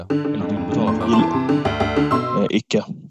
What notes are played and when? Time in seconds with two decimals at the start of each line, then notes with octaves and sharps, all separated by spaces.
0.10 D3
0.25 D3
0.40 F2
0.57 F2
0.72 D3
0.87 E2 C6
1.01 E2 D6
1.13 A5 C6
1.19 E3
1.33 C3
1.49 D3
1.65 D2
1.80 D2
1.96 D3
2.11 B2 C6 E6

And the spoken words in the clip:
Är det någonting du betalar för? Mm, eh, icke.